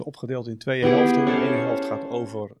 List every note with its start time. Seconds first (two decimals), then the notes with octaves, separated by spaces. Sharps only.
0.82 B3 E4 G4 G#4
1.27 C#4 A4 C5 F5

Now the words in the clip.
opgedeeld in twee helften. De ene helft gaat over